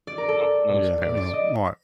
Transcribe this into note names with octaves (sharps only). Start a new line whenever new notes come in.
D5
A#4
A4
D5
D5
D#5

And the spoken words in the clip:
no, it's Yeah, Perez. well, right.